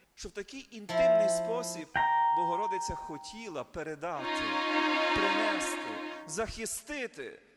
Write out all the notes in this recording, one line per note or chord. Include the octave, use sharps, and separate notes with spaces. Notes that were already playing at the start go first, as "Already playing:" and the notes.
F3 E4
G5 A#5
C#4 D#4 F4